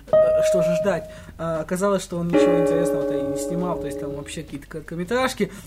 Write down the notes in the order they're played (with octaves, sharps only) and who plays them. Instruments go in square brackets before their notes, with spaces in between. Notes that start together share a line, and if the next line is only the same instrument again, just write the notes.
[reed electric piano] D#5
[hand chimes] D4 D#4 G#4 C#5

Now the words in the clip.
э, что же ждать. Оказалось, что он ничего интересного-то и не снимал, то есть там вообще какие-то короткометражки.